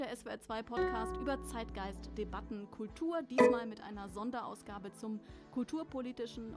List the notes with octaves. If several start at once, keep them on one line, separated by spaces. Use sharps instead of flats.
A#1 F#4
B3 A4 B4 D#5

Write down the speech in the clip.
der SWR2 Podcast über Zeitgeist, Debatten, Kultur, diesmal mit einer Sonderausgabe zum kulturpolitischen